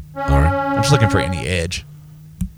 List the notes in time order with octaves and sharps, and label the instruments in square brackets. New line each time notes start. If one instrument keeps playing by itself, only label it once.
[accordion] C#4